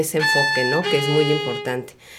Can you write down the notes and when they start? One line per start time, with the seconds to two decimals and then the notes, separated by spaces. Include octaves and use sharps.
0.19 A5
0.84 G#4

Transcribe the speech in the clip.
ese enfoque, ¿no? Que es muy importante.